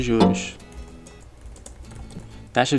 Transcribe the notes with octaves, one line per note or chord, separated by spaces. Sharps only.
F#2 A#3 A4 B4 B5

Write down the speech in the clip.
juros, taxa